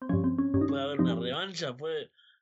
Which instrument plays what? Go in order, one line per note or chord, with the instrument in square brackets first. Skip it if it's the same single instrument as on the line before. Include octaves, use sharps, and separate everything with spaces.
[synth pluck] C4
G2 F3 C#4
C4
C#4
G2 C#4
D#3 D#4
C#4
G2 F3 C4 D#4
G4